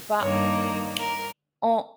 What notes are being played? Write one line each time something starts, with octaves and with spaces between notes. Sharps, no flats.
G2 D#3 A#3 C#5
A#4